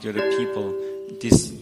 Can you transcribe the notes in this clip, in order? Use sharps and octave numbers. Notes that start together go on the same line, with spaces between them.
E4 G4 D5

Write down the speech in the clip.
to other people, this,